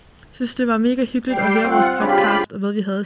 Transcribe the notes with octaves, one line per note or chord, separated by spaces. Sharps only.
G3 G5 C7
C4 F4 F#5
C#3 G3 D4 F4 G4 B5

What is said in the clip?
Jeg synes, det var mega hyggeligt at høre vores podcast og hvad vi havde at